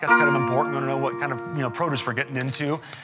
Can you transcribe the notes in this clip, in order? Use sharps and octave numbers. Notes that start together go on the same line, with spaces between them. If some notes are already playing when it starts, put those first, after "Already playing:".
A#3 F4 A#4